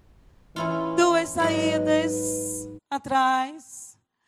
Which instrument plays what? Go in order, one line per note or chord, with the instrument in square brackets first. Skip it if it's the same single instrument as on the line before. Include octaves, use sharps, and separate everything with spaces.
[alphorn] E3 [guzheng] C#4 E4 F4
[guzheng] G#2 F#3 D#5 [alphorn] B4